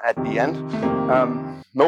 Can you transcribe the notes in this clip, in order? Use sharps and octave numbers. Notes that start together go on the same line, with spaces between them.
F2 C3 D#3
A3
F2 C3 D#3 A#3
D4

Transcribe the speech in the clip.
at the end. Um, no